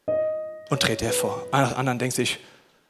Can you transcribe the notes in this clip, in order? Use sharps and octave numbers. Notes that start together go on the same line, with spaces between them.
D#5
C#5
B4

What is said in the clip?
und trete hervor. Einer nach anderen denkt sich,